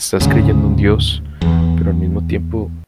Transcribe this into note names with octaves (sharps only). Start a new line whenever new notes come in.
D2 G#2 C#3
E2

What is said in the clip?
estás creyendo un Dios, pero al mismo tiempo